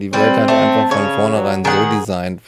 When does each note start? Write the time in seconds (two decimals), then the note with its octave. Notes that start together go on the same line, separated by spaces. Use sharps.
0.13 G3 C4 B4
0.48 A3
0.91 C#3 C#5
1.35 F#3
1.65 D#3 G#4 F#5